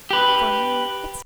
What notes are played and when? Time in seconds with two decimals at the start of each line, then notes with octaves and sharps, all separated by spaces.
0.11 G4 B4